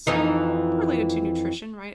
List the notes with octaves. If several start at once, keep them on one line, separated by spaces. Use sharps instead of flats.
F2 E3 D#4